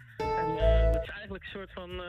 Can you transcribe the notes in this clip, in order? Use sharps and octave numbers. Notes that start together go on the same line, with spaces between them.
E1 A4 D#5
A1 B4 E5